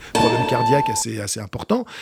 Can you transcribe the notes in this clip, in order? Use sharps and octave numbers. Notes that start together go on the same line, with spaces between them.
A5